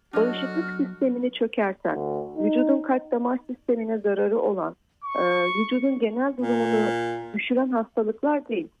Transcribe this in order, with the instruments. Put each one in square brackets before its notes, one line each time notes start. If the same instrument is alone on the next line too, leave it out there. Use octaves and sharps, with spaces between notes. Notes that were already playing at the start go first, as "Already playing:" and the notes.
[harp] F#3 B3 [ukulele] D4 C#5 D#5 [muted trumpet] F#4 [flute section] A4 F6
[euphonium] D2
D#4
[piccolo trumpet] C#6
[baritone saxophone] A#2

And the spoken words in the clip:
Bağışıklık sistemini çökerten, vücudun kalp damar sistemine zararı olan, e, vücudun genel durumunu düşüren hastalıklar değil.